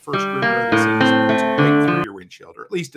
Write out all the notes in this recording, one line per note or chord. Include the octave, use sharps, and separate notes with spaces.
G3
A#3
A2
C4
A3
D3
F3